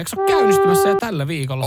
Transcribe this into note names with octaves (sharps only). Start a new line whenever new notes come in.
G4